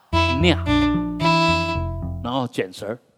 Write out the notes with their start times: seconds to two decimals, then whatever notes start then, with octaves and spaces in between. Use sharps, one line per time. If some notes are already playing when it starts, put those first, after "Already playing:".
0.13 F2 E4
0.40 F2
0.67 A#1 D4
0.94 F3
1.21 E3 E4
1.48 F2
1.75 F1
2.02 F2